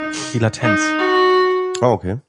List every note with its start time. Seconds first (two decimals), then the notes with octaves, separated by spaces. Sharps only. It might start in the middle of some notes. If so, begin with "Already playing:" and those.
Already playing: D#4
0.61 D#4
0.99 F#4